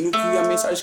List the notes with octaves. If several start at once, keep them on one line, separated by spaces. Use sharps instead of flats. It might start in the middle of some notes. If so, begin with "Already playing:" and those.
A3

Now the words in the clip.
no que a mensagem